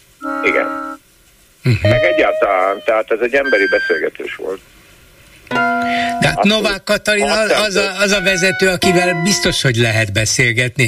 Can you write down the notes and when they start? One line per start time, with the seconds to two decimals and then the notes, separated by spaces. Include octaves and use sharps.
0.22 C#4 D#4 E6 F6
1.85 D#5
3.44 G6
5.51 B3 F5
8.10 F#5
8.83 F4 B5